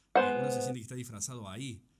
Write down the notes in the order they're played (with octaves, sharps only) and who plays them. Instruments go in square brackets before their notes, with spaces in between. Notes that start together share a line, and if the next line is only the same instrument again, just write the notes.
[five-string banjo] G#3 B3 C5 F#5